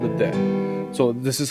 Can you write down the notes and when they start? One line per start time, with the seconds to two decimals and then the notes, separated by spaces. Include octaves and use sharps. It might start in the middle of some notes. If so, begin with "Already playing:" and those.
Already playing: F2 C#3 E3 A3
0.33 D#3 G3 B3